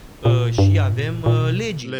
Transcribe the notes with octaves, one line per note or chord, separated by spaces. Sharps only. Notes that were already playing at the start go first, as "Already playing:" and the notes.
A#2
G2
A#2
A#2
B2